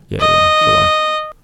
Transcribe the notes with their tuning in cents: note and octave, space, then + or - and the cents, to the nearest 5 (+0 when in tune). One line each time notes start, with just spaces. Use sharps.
D#5 -10